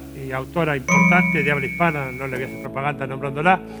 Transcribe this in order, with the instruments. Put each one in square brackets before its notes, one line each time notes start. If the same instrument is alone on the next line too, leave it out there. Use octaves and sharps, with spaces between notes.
[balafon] F3 G3 B5 [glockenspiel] C#7 D7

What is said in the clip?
y autora importante de habla hispana, no le voy a hacer propaganda nombrándola,